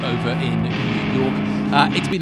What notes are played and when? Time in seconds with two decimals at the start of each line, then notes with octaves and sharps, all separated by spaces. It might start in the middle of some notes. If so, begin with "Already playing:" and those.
Already playing: E3 A3 C#4 F#4
0.70 D3 F3 G#3 C4 D#4
1.91 C#3 F3 G#3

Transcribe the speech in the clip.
over in New York. Uh, it's been